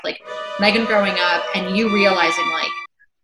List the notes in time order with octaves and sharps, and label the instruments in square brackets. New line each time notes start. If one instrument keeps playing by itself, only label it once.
[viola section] B4 D5 D#5
[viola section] F4 A#5 [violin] D6 B6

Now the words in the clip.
like Megan growing up and you realizing, like,